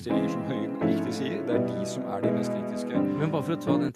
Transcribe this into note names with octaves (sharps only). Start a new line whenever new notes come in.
C#3 E3 G#3 C4
G#2 F3 A3 C#4 E4
B2 G3 B3 E4
B2 G#3 B3 E4
G2 D3 G3 C4
D3 F3 A#3 D4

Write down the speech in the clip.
stillinger som Høie riktig sier. Det er de som er de mest kritiske. Men bare for å ta den